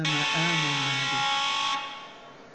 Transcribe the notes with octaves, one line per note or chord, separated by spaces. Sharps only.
C#4 A4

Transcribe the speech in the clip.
عليه وسلم آمنا بك.